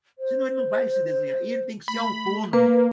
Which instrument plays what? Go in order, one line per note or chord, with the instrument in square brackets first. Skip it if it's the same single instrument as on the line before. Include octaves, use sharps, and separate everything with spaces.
[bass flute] C5
[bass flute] A3 [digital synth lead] B5
[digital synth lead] A#3 [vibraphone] B4